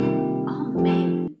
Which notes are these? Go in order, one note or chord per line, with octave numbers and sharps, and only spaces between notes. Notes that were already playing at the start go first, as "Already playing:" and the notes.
Already playing: C3 D#3 G3 A#3 F4
F3 A3 C4 G4